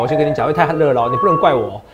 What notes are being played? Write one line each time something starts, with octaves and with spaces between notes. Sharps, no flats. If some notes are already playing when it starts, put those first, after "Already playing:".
Already playing: G5
D#5
D#5
A4
A4
B4
B4
C#6
C#6
B4
F#4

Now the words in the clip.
我先跟你讲，因为太热了哦，你不能怪我